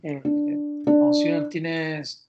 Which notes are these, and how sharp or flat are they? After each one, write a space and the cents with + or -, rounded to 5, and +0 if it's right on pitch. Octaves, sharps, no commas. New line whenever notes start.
D4 +0
D4 +10